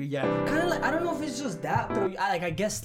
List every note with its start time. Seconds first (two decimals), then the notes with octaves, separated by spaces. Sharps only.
0.23 C3 E3 G3 D4
1.90 B2 G3 E4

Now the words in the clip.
Yeah. kind of like I don't know if it's just that, but I, like I guess